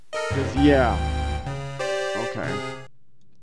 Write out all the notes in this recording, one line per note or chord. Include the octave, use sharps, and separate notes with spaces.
A4 A#4 D#5
F#2 A2 C3
G#1 D2 G5
C#3
G4 C5 D5
C3 G#4